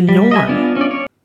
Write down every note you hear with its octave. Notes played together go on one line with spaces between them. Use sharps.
G3
D#5 E5 G#5
B3 D4 F4
C#4 D5
C#5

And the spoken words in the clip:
norm.